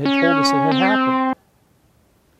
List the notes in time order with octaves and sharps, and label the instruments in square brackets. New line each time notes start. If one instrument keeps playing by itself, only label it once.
[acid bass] C#4
C4